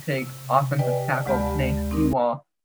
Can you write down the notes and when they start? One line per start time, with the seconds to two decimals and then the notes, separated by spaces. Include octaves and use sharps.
0.18 C3
0.78 G4 B4 D5 D#5 G5 G#5
1.26 D2 G#3 G4 D5 A5 B5
1.91 C4 D4 D#4 A#4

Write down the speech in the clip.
to take offensive tackle Penei Sewell